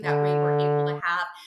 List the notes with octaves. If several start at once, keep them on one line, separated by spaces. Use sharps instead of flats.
D3